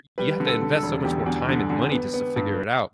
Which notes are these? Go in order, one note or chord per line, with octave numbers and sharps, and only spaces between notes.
G3 B4
D3
A4
D3
A4
E1
E2 G4
E2
D3
D3
B3
B3
G2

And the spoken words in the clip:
you have to invest so much more time and money just to figure it out.